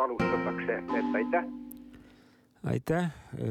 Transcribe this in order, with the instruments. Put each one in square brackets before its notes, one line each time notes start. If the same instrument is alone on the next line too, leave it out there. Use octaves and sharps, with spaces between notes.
[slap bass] F3 [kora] C4 A#4
[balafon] B3 D4 G4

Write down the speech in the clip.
alustatakse, et aitäh. aitäh,